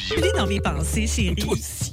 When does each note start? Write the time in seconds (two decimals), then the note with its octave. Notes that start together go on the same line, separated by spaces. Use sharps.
0.11 A4
0.22 C5
0.34 G4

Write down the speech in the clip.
C'est dans mes pensées, chérie.